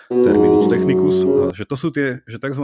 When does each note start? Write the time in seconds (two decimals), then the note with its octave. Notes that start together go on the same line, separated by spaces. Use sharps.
0.11 B2
0.27 G#2
0.60 F#2
1.26 C#3